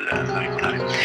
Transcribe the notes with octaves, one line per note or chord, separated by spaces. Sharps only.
C2 B2 F#3 G#4
G4
G#4
C2 B2 F#3 G4
A#4 C5